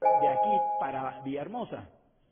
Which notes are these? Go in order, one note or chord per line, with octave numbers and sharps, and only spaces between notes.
C5 D#5 G#5